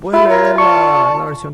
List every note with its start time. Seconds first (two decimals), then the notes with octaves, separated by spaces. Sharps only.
0.14 F4 G4 E5 B5
0.29 A#4 C#5
0.58 D5 A5 C#6